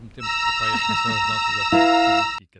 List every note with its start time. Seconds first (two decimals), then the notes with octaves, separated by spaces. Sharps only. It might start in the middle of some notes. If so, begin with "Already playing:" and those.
0.19 A#5 E6
1.72 E4 B4 F5